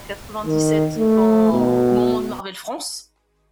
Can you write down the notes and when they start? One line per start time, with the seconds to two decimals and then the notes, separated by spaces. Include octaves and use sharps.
0.46 D#3
0.98 A3
1.53 B2